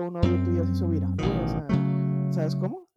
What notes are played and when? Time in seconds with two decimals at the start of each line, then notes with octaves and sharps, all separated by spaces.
0.22 F#2 C4
1.18 A1 B2 D#3
1.69 C#3 F#3 A3